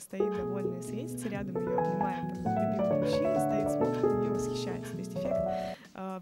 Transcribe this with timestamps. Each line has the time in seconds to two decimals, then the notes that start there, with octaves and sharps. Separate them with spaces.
0.20 A3 G#4
0.42 B2
0.65 A3 G#4
0.88 B2
1.11 B3
1.33 C#3
1.55 B3 A4
1.67 B4
1.78 E3 G#5
2.00 B3 G#5
2.23 F#3
2.45 A2 F#5
2.56 E5
2.68 A2
2.79 D5
2.90 D3 C#5
3.02 B4
3.13 D3 C#5
3.25 E5
3.35 D3 F#5
3.50 E5
3.58 A3
3.66 D5
3.80 B2 A4
4.03 B2 G#4
4.25 A3
4.48 B2
4.71 A3
4.93 F#3
5.16 F#3 C#5
5.25 D5
5.31 E5
5.39 F#3
5.46 F#5